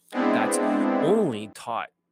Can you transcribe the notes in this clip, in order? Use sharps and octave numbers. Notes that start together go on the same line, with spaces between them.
G#3 B3 C4 D4 E4